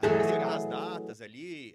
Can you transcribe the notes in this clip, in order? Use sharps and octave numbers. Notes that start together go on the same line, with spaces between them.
E3 F#3 A3 G#4